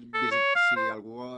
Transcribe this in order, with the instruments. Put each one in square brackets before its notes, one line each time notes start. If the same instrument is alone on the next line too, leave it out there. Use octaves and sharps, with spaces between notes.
[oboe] A4
C#5
F5
C5